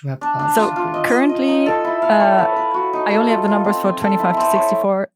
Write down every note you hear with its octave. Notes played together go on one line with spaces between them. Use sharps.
D4
D4
F4
F4
D#5
D#5
D#5
D#4
A4
E4
F5
C#5
B4
B4
F#4
D#4
A4
F4
F4
C4
C4
A4
E4
C4
C#5